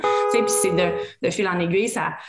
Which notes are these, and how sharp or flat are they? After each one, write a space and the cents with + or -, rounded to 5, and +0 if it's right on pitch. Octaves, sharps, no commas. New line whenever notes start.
G#4 -10 B4 +0 D#6 +30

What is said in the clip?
Tu sais, puis c'est de, de fil en aiguille, ça,